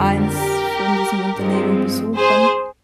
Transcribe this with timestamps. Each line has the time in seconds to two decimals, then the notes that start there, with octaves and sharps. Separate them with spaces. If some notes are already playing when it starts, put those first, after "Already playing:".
Already playing: F2 D3 G3
0.20 G4 A#4
1.38 G2 F3 G#3 C4
2.17 G#4 C5